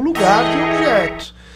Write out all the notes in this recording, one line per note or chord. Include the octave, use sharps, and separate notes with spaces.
E3 G#4 A4 D#5 E5 G5 A#5 C#6